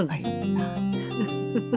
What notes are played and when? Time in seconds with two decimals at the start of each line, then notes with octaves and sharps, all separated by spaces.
0.24 G2 D3 F3 A#3 C4 F4
0.42 G3
0.58 C2 C3 F3 G3
0.76 G3
0.93 C3 G3 C4 F4 A#4
1.11 G4
1.28 C3 F3 D4 G4